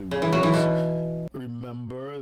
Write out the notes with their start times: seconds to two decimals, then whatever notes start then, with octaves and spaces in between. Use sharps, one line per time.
0.11 C#3
0.22 E3
0.32 F#3
0.43 E3
0.54 B2